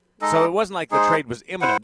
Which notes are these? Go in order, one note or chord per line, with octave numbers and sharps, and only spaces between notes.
G#3 D#4 A4 D#5
G#3 D#4 G#4 C5
E4 C5 F#5